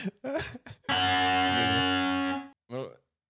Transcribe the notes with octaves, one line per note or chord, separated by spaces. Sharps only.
C#4 F#5